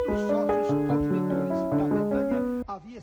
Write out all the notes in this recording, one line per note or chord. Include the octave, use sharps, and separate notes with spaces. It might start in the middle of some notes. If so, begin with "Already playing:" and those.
Already playing: B4
G#3
D4
G#4
D3
D3
F#3
C#4
E4
D3
G#3
C#4
B3